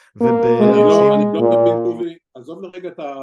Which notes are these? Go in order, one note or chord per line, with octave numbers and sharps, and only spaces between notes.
A#3
G#3
A#2